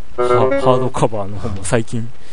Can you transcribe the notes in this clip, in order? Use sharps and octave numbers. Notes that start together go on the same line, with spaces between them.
B2
B2
C3
C#4
C3